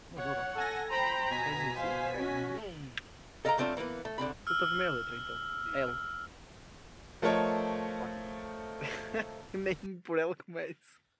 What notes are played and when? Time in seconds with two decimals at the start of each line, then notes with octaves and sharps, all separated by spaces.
0.18 C#5 F#5
0.55 A4 G#5 A#6
0.90 C5 G5 A#5 B5
1.30 B2 G#5 B6
1.77 C5 F5
2.18 C#4 F#4
3.45 A4 D#5 F5 G5 A5 A#5
3.58 F#3 A3 C4 D4 F4
3.77 E3 A#3 B3 B4
4.05 A3
4.18 C2 D3 C4 B5
4.47 E6 F6
7.22 F3 A3 A4 A#4 C#5 D#5